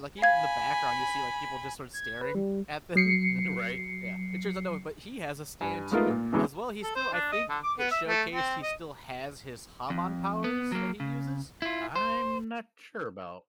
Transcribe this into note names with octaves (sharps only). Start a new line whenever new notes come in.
F5 G#5 B5 G#6
G#6
B4
G3
F#3 C7 C#7
G2 G#5
G#3 A3 B3 D#4 F4 A#4
A#2
F#2 B2 D3 E3 G#3
A4
C5
D4
D#5
D3
D6
B3
E5
A3
C4
D#5
F2
B3
F#3 A#3
C#3
E4 F4
C5